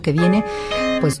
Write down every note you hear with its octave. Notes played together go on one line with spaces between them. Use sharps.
G#4 D5
C4 D#5